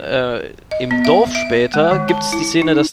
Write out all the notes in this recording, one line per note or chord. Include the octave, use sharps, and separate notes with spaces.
D#5
B3
E5
E5
G#3
D#3
A5
E4
D#4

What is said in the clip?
äh, im Dorf später gibt es die Szene, dass